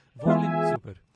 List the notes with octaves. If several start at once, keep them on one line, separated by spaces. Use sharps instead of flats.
D5
E3 G#3 B3 F4 E5
G#5
E5
G#4